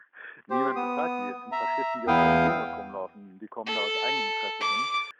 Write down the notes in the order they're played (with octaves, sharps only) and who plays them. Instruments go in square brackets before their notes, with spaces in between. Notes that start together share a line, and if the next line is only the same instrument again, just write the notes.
[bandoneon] G4 C5
B3 D#6
E5 A#5
E2 B3 E4 F5 G5 D#6
[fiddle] A4
D6